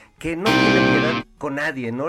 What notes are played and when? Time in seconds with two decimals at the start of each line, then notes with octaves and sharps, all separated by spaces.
0.46 C2 A#2 D#4 G5